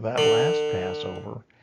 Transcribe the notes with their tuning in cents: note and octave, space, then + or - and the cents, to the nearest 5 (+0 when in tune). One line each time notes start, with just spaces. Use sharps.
D3 +35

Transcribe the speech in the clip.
that last Passover